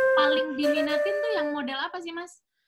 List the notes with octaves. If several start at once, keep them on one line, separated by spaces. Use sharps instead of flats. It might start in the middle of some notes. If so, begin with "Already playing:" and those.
Already playing: C5
D5
D#5
D5